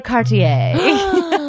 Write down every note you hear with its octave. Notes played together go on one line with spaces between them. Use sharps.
B2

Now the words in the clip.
Cartier.